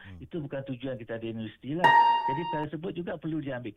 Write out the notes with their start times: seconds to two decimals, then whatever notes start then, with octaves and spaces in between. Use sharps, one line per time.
1.84 A#5